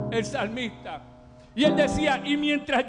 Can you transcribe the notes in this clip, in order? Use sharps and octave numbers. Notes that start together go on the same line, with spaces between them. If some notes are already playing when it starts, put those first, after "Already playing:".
Already playing: C#2 B2 G#3 D#4
E3 G3 C#4 G4